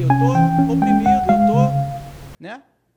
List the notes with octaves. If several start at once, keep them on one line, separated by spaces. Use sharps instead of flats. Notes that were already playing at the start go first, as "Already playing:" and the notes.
Already playing: C3
C#4 G#5
E3 G5
C#4
G#3 G5
D2 F#5
G#3 F5
C#3